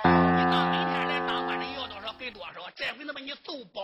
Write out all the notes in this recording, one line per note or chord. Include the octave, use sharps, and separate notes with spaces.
F2 F#5